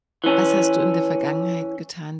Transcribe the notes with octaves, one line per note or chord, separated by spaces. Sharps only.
E3 C#4